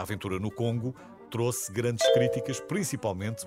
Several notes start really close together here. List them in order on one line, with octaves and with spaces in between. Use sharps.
E5 C5 A#4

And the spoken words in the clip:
aventura no Congo trouxe grandes críticas, principalmente